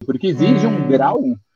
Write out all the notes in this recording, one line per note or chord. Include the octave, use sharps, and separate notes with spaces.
D3 F#3